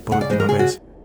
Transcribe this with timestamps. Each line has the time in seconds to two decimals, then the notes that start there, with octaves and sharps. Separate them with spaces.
0.11 C#3 F#5
0.21 D5
0.30 E3 G#3 C5
0.40 A#4
0.49 C#3 G#4
0.59 F#4